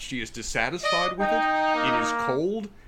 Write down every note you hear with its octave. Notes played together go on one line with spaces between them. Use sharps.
D5 D#5
D#4 G5
A#3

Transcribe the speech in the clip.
She is dissatisfied with it. It is cold.